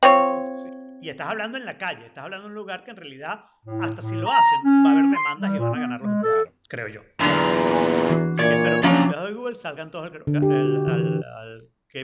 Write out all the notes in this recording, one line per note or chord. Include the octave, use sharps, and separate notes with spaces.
C4 F4 C#5
A2
A2
A#5
C#4
C6
G3
A#2
B3
G#3
A4
E2 A#2 D3 F#3 A#3 B3 D4 A#5
E3 F#4 C7
A#2 C#5 D5
C3 F3 F#3 A#3 C#4 D4 C#5 A#5
D3
G4
F#4
E3